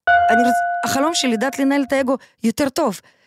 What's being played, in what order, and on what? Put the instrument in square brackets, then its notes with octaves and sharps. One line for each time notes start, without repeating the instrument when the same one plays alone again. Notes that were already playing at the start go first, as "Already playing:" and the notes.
[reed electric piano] F5 F#6